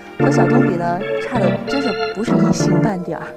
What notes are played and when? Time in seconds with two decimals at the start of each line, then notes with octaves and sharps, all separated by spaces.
0.20 C#3 A#3 D4 F4 A4
1.01 A4 C#5
1.35 C3 G3 A#3 D5 E5
1.67 A4 F5 F6
2.27 E3 F#3 G3 A3 A#3 E4
2.60 D3 E3 D4 F4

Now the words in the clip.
和小东比呢，差的真是不是一星半点儿。